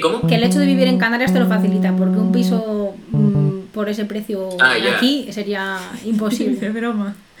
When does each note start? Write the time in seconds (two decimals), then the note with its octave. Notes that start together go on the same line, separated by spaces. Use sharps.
0.23 E3
0.44 F#3
1.27 F#3
3.14 D3
3.35 D3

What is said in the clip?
¿Cómo? Que el hecho de vivir en Canarias te lo facilita, porque un piso mm, por ese precio Ah, ya. aquí sería imposible. broma.